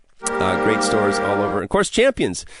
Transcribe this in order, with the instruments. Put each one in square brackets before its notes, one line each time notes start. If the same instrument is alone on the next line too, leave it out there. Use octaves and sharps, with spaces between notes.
[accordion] G#2 G3 A#3 G4 A#4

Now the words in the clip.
Uh, great stores all over. And of course, Champions.